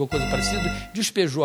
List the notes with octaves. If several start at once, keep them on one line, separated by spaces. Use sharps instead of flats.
G1 F5 B6 E7